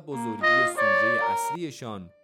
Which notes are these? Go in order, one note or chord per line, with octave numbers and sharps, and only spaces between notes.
A#3
F4 D#5
C#5 D5
A#4